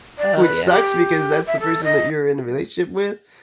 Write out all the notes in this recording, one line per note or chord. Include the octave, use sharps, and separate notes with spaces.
D5
B4
G4
E5
A4
D#5